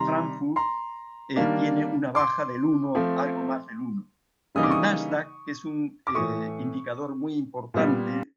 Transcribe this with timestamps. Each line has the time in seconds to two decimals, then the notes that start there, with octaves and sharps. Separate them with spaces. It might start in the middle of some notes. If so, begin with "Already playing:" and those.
Already playing: C3 D#3 G3 A#5 C6
0.56 A#5 C6
1.36 D#3 G3 A#3 D4
2.15 C6 D6
2.95 F3 A3 C4
4.55 C#3 E3 G3 A#3 D#4 D#6
4.63 D6
4.70 C#6 D#6
6.07 D6
6.14 A2 E3 A3 C#6 D#6
7.74 A#2 G3 B3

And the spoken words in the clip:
Frankfurt eh, tiene una baja del 1, algo más del 1. El Nasdaq, que es un eh, indicador muy importante